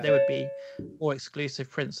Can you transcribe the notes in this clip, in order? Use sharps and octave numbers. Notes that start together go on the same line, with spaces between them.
C#5 A5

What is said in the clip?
There would be more exclusive prints.